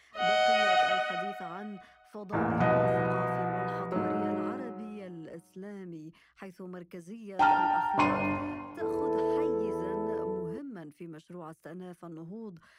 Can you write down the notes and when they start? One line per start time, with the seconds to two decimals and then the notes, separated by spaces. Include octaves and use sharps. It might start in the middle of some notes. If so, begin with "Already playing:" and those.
0.16 D#5 F#5
2.32 A1 E2 A#2
2.60 C2 B2 F3 D#5 F#5
3.92 G#2 F#3
7.39 G5 A5 A#5 F6
7.98 G1 D4 C6 D#7
8.80 E2 E4 A4